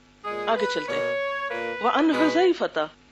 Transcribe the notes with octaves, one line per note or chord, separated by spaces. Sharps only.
A#2 G#3 G#4
B4
B2 A#3 C#5
A#2 A#3 B4
B2 G#3 B4